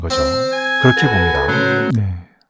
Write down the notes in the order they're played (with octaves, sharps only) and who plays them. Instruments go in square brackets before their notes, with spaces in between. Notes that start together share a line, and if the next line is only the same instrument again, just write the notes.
[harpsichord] C4 C5
[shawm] G#5
[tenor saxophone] F#4 [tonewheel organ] A4 B4 [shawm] G#5
[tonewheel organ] A2 C#3 [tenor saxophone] F#3 [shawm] C5